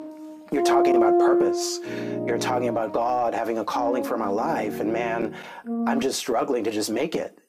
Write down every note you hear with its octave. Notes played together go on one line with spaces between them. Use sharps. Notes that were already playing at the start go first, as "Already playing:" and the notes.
Already playing: D#4
F4
A#1 A#2 G#3 D#4
C#4
A#3
F#2 D#3 F#3
A#3